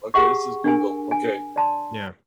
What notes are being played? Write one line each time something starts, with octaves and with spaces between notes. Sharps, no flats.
G4 G#4 F5 F#5 C#6
D4 A#4 G#5
G#5
D5 A5 C6